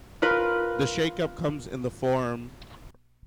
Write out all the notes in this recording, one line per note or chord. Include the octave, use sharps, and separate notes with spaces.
F4 A#4 B4